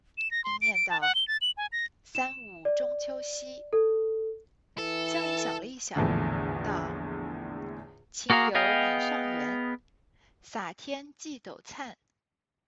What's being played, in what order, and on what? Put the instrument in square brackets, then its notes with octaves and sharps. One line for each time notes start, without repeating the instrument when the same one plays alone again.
[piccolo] E7
A#6
C6
D7
D7
A5
F#5
G7
A6
F#7
G#5
A#6
[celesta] E7
D5
A4
[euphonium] E3 [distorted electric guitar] A4
[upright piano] A#1 E2 A2 D3
[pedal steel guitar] A#3 F#4 G#4 A#4 F5
B3 G#4 D#5 F5 G5